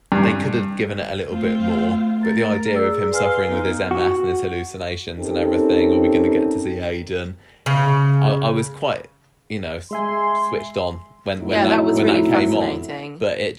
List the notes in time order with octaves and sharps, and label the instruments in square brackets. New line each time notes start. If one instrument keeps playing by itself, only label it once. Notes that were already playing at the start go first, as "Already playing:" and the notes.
[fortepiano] G2
[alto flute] A3 [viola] C4 F4
[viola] A#4 [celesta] A6
[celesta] G#4 D5 E6
[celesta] B4 G#5 F6 [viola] F5 C6
[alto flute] B3 [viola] D#4
[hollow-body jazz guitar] F#4
[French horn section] C4 C#4 D#4 G4 A4 A#4
[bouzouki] C#3
[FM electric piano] G#3 E5 G#5 [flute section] C6
[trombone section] B1 F2 A2 F#3 D#4 E4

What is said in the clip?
they could have given it a little bit more, but the idea of him suffering with his MS and his hallucinations and everything, are we going to get to see Aidan? I I was quite you know switched on when when Yeah, that, that was when really that came on, but it